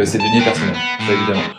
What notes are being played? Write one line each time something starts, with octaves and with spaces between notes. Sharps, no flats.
A5
B4 G5
D#2
B3
A2
E2 G#3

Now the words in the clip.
ses deniers personnels. Ça évidemment.